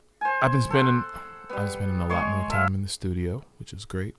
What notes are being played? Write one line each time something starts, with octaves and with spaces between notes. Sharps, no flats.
C5 G#5
A4 C5 F#5
G3 B3
G#3 C#5 C6 C#6
A4 E5 F5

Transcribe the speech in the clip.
I've been spending, I've been spending a lot more time in the studio, which is great.